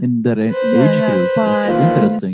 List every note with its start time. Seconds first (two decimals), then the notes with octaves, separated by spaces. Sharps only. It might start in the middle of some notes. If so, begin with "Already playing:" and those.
0.51 B4 C5
1.67 D#3 A#3 F4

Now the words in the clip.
in their a- Yeah, age yeah. group. But it's interesting.